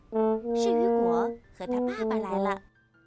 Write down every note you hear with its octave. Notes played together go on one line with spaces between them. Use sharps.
A3
A#3
B3
A3
G3